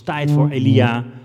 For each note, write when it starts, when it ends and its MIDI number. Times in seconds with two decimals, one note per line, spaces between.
0.17 0.45 50
0.55 0.83 45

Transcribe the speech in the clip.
tijd voor Elia